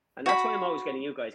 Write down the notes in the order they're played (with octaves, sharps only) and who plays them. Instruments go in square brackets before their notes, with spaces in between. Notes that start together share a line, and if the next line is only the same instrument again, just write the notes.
[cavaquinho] F#4 B5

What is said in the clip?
And that's why I'm always getting you guys